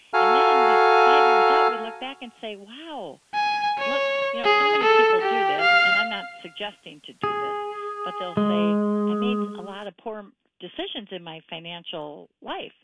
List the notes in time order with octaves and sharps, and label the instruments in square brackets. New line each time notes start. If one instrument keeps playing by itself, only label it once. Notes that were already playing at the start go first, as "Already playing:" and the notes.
[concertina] F#4 A4 F5 G#5 A#5 F6
[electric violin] G#5
C#5
G#4
A4
G4
F5
[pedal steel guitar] G#4
G#3